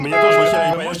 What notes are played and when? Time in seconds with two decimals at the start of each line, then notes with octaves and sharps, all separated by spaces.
0.12 G#4 E5
0.53 G#5